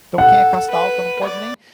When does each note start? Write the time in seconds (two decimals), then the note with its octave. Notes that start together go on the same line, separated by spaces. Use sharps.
0.18 A4 F#5
0.70 B4
1.23 D5